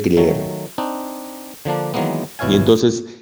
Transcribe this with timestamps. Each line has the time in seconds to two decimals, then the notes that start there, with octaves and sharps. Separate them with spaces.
0.17 D#3 F#3 A3
0.78 C4 D4 D#4
1.65 D3 F3 A#3 D4
1.94 D#3 E3 F#3 G#3 A#3 B3
2.39 G#1 B2 E4 C#5 F5 G#5